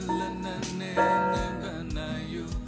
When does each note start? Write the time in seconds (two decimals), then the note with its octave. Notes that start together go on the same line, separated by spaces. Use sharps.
0.09 E4
0.97 E4 B4 C#5 D5 F5 A#5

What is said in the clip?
လနဲ့နဲ့ညင်ပန်းနိုင်ယူ